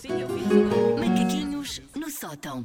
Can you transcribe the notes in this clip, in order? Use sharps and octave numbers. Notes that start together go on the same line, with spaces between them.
B2 E4 F#4
F4 G4
B3
G#3
F#4 G#4
A#2 G#4 A#4
F#3 A#3